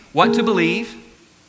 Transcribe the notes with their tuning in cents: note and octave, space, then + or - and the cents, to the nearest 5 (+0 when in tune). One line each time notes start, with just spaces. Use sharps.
A#3 +0 G#4 +0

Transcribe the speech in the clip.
what to believe,